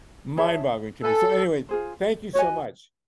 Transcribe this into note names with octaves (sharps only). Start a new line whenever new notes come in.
G#4 C#5 E5 A5
A4 B4 E5 G#5 B5
F4 G#4 C5
F#4 B4 C#5 D#5 G#5